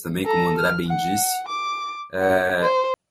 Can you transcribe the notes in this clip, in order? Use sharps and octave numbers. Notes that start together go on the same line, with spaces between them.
A4 A#5
F6
F#5
D6
F#5
C5